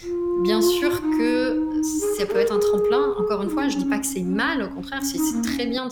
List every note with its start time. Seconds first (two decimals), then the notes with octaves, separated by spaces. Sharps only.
0.02 F4
1.01 D#4
2.00 G#4
2.17 G#4
2.28 G#4
2.33 A#4
2.51 G#4
3.45 F4
3.50 D#4
3.62 C#4
3.74 C#4
3.87 C#4
4.24 C#4
4.99 C#4
5.16 D#4
5.32 A#3
5.49 C#4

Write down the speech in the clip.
Bien sûr que ça peut être un tremplin. Encore une fois, je dis pas que c'est mal, au contraire, c'est très bien de